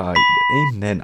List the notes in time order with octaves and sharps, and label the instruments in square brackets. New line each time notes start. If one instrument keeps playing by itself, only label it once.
[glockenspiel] B5 B6